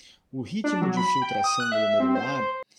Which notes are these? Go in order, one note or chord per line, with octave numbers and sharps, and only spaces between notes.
D4
F#3
B5
G5
D#6
F#6
E5
C4
C5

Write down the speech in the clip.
O ritmo de filtração glomerular